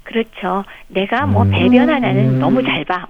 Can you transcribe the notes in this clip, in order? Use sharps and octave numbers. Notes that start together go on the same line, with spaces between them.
G2
B3
C3